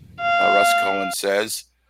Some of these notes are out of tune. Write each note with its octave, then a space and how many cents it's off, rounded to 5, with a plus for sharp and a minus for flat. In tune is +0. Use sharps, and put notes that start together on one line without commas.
F5 -15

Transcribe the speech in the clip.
uh, Russ Cohen says.